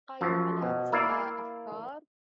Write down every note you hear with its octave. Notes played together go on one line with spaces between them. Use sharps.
F#2 F3
B2
A#3 E4 D5 F5